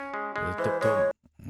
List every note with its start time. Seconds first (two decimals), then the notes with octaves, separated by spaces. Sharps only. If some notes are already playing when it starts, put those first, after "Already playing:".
Already playing: C#4
0.14 G#3
0.36 G#3
0.58 E3 C5
0.81 G#3 C#5